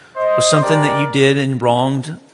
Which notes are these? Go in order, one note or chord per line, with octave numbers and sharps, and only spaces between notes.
C5 D#5
G#3 D4 G4 A#4 D5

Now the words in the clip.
was something that you did and wronged